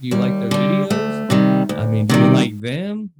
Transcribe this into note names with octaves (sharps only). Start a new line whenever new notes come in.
D#2 G3
D3 G3
D2 A3
C3 D#3 G3
D2
C3 D#3 G3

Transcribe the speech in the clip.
Do you like their videos? I mean, do you like them?